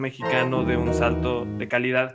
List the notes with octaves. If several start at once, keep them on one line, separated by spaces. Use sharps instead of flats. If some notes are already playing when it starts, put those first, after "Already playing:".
A1 A4 C5 A#5 C6
D#2 D#3 E3 G3
D#4 F#4 A#4
G#2